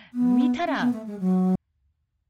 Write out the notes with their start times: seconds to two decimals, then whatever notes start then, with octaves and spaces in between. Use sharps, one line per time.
0.14 B3
0.67 C#4
0.80 B3
0.93 A3
1.06 G#3
1.20 F#3